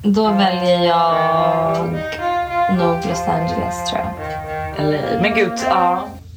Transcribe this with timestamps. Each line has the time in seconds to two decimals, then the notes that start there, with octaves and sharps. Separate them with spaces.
0.25 F3
1.10 D#3
1.37 F3
1.66 G3
1.94 D#4
2.21 F4
2.50 F4
2.77 G4
3.06 F3
4.17 D#3
4.46 D#3
4.75 G3
5.02 A#3
5.58 C4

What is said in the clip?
Då väljer jag nog Los Angeles tror jag. Eller, men gud, ja.